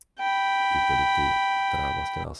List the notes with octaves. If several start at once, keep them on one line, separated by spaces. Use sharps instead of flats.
G5 B5